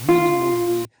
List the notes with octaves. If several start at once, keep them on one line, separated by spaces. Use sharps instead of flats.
F4